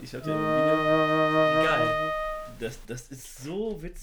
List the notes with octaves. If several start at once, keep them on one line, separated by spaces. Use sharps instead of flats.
D#3 D#5